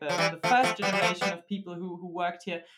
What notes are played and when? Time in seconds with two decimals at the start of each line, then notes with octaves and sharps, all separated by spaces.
0.09 F3
0.18 E3 G3
0.43 F3 A3
0.63 F3 A3
0.82 G3 B3
0.93 G3
1.02 F3 A3
1.21 G3 B3